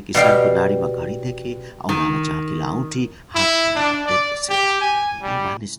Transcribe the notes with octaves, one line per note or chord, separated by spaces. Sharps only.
B2 G3 F5 G5
D#3
E4
D4
D5
G4
G#5
G3